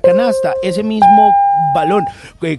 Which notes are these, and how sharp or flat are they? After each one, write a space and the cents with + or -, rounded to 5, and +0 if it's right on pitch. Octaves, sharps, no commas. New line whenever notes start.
C5 +15
G5 +35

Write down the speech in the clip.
canasta. Ese mismo balón eh,